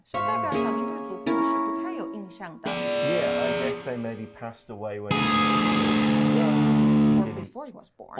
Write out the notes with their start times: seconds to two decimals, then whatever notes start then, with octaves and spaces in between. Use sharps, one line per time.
0.14 C5 E5 F5 C#6
0.52 A#3 C#4 G#4 E5
1.26 C#4 E4 A#4
2.67 G#4 D5
5.11 D2 G#4